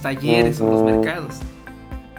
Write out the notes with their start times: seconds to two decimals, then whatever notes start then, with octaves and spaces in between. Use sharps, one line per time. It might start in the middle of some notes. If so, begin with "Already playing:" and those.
0.26 A#2
0.59 A2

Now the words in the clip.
talleres o los mercados.